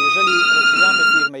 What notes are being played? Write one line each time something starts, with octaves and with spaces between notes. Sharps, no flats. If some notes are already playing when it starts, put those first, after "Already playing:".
Already playing: D#6
F6
F6